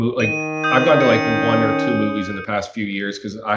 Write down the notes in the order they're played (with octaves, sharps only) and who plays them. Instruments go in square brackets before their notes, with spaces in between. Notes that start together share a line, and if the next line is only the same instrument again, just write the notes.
[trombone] D#3 [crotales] D#7
[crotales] D#6 G6
[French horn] C#4 [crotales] G6 C#7